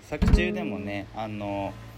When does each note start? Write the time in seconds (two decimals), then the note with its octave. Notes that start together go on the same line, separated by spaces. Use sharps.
0.22 G#3
0.27 A#3
0.33 G#3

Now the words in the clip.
作中でもねあの